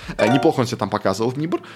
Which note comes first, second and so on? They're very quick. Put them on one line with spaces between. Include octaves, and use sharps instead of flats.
D5 A#4 F#4 F5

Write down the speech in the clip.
Э, неплохо он себя там показывал в Мибор.